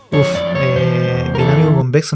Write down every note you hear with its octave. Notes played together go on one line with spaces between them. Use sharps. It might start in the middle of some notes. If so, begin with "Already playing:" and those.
F2 C#5
D5
F2
C#5
E3 C5
E2
A#4
E3 A4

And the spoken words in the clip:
Uf, eh, dinámico convexo